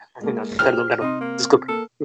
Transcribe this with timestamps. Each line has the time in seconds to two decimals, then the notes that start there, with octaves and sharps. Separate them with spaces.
0.21 G#3 A#3
0.59 G#4 C5 G5 F6
1.01 C3 D#4 C6
1.21 A#3
1.69 A#3 A4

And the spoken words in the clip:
No, perdón, perdón. Disculpe.